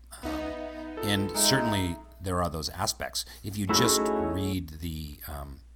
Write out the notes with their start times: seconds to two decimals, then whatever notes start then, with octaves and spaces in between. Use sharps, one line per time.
0.23 B3 D#4 E5
0.97 F4 A4
1.34 G#3 D#4 E5
3.69 A3 C#4 D#4 E4 F#4 G#4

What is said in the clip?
um, and certainly there are those aspects. If you just read the um,